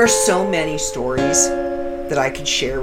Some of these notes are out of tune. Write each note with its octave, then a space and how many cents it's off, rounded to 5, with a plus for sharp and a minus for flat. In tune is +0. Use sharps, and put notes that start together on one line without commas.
A4 -30 C5 +0
C#4 +0 F4 +0 C#5 +45